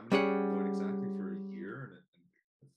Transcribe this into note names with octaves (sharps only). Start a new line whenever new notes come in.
G3 C#4 G#4 F#5